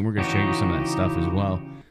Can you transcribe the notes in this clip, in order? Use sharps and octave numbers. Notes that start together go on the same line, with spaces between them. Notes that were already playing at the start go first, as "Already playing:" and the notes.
C#3 E3 D#4 F#4 G4